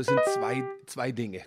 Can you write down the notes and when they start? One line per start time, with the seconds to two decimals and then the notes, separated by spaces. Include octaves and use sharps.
0.08 B4
0.17 D#5
0.27 G4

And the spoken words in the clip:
es sind zwei, zwei Dinge.